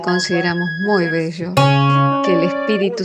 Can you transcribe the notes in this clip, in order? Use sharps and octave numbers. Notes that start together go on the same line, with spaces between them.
G#6
C#3 C#4
D5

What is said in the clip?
consideramos muy bello, que el espíritu